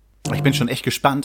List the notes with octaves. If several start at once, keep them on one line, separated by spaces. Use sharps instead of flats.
G1